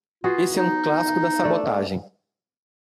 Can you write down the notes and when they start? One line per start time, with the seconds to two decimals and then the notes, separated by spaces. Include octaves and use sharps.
0.24 B3 F4 F#4 G#4
0.55 D#4
1.43 A3 D4 A4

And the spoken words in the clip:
Esse é um clássico da sabotagem.